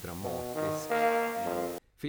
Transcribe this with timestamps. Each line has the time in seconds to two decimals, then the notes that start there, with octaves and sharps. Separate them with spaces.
0.22 B2
0.55 D#3
0.90 A#3
1.44 F2